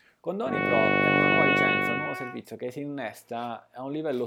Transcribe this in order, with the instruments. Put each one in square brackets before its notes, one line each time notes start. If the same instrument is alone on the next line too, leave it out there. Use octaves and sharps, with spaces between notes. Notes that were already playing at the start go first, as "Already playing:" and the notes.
[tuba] G1 [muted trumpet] F#4